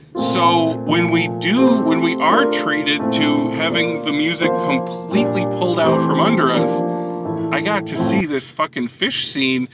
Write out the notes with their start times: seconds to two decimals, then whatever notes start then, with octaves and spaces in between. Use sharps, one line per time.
0.15 A#2 A3 C4 F4
0.87 A#2 F3 A3
1.57 A3 C4 G4 C5
2.28 A3 D4 F4 A#4
2.99 A#2 A3 C4 E4
3.70 A#3 F4 A#4 D5
4.41 F3 A#3 F4 C5
5.11 A#2 G3 D4
5.82 E3 A3 C4 G4 C5
6.54 F3 A#3 D4
7.24 A2 E3 A3 E4
7.95 A2 F3 C4 E4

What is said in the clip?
So when we do, when we are treated to having the music completely pulled out from under us, I got to see this fucking fish scene.